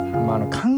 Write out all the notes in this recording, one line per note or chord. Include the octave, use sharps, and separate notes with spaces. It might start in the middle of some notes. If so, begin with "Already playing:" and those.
Already playing: F#2 F4 F5
C#3 F4 F5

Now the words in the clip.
まあ、あの考